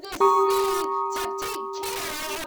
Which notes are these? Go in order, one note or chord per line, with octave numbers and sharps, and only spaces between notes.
G4 A#5 C#6 D#6